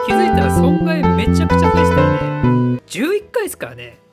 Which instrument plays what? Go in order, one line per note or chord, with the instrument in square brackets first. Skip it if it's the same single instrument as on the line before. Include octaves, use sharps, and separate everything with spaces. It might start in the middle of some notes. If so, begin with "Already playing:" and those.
Already playing: [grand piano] A4 B4
[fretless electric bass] A3 [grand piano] G4
[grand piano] G4
[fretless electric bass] F2
[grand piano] G4
[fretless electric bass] F3
F3
[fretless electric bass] F2 [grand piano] A4
[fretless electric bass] F2
[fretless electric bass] F2 [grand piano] B4
[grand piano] A4
[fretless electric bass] F2 [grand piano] B4
[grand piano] B4
[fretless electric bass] D3 [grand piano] C5
[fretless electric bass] D3
[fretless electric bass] B2 [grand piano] B4